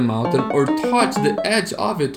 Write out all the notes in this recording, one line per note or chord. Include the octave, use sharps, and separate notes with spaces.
F3
A3
F#5
D#4
B3
C4
G#3
E5